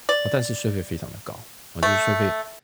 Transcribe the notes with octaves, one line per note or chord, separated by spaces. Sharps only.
D5
A3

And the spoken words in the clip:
啊！但是税费非常的高啊，就是税费